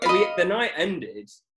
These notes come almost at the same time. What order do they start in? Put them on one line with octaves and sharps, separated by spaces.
F5 B5 D#5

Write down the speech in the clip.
We the night ended.